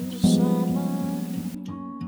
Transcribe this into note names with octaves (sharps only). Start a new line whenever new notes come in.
F3 G3 G#3 B3